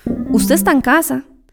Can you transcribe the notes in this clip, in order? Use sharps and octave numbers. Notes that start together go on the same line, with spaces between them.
A#3
B3
C4
G3